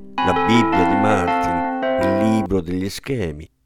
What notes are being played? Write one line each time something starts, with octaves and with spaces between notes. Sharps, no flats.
C4 G#5 B5
A4
E4
C4 F5 A5
C4
A4
C4 F5 A5
C4
C4
C4 C5 E5
E4
C4